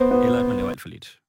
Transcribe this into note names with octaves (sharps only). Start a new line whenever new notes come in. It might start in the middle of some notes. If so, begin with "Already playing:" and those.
Already playing: B3 C5
B3